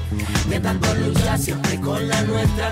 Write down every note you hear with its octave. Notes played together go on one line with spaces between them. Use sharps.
G#2
G#2
G#2 D#3
F3
F#2 F#3
C#3 F3
C#3 F3
F2
C#3
C#3
F#2
C#3
C#3
G#2 G#3
G#2